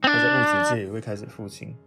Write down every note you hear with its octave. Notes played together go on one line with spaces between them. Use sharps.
C4
D4